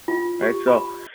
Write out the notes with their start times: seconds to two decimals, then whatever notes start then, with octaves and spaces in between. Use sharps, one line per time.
0.08 F4
0.42 G4
0.67 B5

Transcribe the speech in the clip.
right? So,